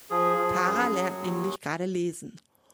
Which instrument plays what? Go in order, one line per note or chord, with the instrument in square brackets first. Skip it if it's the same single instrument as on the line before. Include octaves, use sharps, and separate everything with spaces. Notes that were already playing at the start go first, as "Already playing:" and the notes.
[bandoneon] F3 G#4
F3
F#2
F#3
D#2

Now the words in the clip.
Tara lernt nämlich gerade lesen.